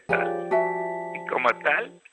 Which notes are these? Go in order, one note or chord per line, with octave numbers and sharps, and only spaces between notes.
F3 G4 G#4 B4 C#5 D5 F5 G#5
F#4 E5 G#5 A5 B6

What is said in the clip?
tal. Y como tal,